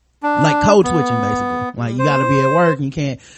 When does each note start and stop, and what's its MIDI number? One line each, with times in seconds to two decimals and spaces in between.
0.23 0.71 62
0.84 1.69 59
1.99 2.73 72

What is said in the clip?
like code switching basically. Like you gotta be at work and you can't,